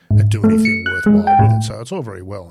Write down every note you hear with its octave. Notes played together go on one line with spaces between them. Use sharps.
G#2
A3
C#7
F#6
G#3
G5
A2